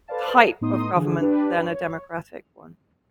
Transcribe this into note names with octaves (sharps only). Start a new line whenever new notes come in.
A4 B4 C5 D5 F5 A5
A2 B3 D#4 C6 D#6
D3 E3 G#4
D4 G4 B4
C#5